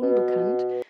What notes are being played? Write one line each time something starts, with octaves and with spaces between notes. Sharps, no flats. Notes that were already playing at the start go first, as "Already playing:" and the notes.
B2